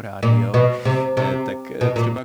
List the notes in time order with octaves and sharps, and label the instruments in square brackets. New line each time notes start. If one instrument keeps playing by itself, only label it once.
[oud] A#2
B2
C3
C3
B2
A#2